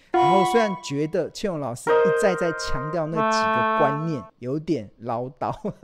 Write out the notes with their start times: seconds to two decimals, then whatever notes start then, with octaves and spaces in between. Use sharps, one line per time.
0.14 F4 F#5 B5 C#6
1.87 A#4 C5 D#5
3.15 A3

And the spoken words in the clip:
然后虽然觉得倩蓉老师一再再强调那几个观念有点唠叨，